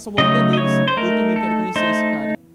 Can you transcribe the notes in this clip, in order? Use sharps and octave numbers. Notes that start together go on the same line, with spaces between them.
C#3 F#3 A3 D#4 D#5
D#5
C#5
C5
A3 D#4 A#4
A4
A3 D#4 C5